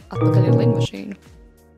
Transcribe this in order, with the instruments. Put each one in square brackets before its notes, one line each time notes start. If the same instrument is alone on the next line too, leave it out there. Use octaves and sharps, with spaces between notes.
[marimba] A#2
[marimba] B2 [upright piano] D#3
[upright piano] A#3 C#4